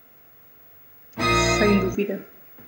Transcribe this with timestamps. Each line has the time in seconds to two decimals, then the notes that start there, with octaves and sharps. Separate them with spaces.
1.16 A#1 A#2 D#4 E5 D#6 C7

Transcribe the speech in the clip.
Sem dúvida.